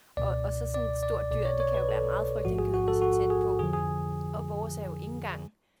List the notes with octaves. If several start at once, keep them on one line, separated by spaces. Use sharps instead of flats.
C#2 B2 D5
D5
D5
B1 B2 D5
C#5
C#5
B4
A4
A1 G#2 F3 F#4
G#4
F#4
A4
F#4
G#4
F2 D3 F3 G#4
G#4